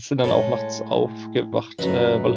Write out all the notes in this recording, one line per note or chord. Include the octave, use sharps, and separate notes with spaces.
A2 G#3 A4 C#5
F#2 C#3 F#3 A3 B4 D#5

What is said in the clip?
sind dann auch nachts aufgewacht, äh, weil